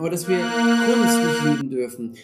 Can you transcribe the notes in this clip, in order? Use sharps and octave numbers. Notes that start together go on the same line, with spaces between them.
A#3 F#6